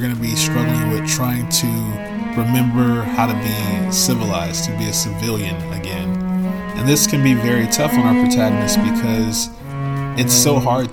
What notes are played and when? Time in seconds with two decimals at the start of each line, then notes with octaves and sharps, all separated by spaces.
0.18 D#3
1.32 E3
1.90 G#3
2.18 A#3
2.75 A#3
3.04 B3
3.32 G#3
3.61 F#3
4.18 E3
5.33 E3
5.89 F#3
6.18 F#3
6.47 G#3
7.04 G#3
7.61 A#3
7.89 B3
8.46 G#3
8.75 A#3
9.60 C#3
10.18 B2
10.46 B2